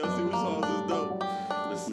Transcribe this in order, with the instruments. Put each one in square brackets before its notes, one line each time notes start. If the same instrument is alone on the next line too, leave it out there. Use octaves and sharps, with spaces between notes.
[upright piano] F#2 F#3 [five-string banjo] D4
[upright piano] G2 G3
[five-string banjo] A#3
[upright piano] A2 A3
[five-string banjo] D4
[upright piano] G3 G4
[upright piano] F#4 [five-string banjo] D5
[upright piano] G4
F#3 F#4
[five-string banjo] G4
D4